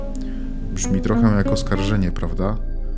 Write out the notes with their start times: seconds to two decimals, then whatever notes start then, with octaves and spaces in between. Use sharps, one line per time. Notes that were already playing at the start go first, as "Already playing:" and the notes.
Already playing: G#3 C#4
0.16 C4
0.38 D#3
0.61 F#2
0.84 G3 B3
1.07 C#2
1.14 A#3
1.30 B2
1.45 C#4
1.53 C#2
1.75 G#3 D4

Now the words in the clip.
Brzmi trochę jak oskarżenie, prawda?